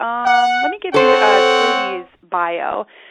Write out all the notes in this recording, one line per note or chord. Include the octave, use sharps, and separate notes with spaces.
F#5
C4 A4 C5 C#5 F#5